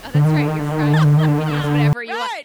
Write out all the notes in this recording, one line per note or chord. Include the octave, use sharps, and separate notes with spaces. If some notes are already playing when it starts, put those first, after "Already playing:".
D3
D#3
D3
D#3
D3
D#3
D3
D#3
D3
D#3
D3
D#3
D3
D3